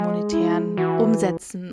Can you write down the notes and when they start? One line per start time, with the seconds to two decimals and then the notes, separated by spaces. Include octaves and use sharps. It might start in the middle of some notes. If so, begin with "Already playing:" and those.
Already playing: G#3
0.32 E4
0.77 E3 F#4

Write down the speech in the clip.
monetären Umsätzen